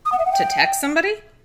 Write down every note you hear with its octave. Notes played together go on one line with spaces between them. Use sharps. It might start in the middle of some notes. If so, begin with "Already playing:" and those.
D#6
F#5
E5
F#5
G5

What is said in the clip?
to text somebody?